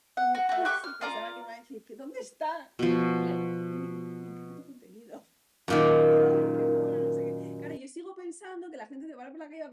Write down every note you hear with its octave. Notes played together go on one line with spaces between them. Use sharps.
F#5
F#4
A3 F#4
G4 C#6 F#6
F6
F4 D5 A#5
B2 F3
F#2 A#2 D#3